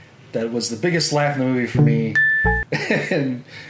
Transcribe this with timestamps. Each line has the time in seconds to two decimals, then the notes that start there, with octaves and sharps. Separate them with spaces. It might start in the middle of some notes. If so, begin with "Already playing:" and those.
1.75 B2 D3
2.15 A6
2.44 A#1 A4 G#5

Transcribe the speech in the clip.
that was the biggest laugh in the movie for me, and